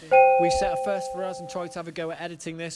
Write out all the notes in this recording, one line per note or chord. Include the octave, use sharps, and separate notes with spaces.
C5 G5 D#7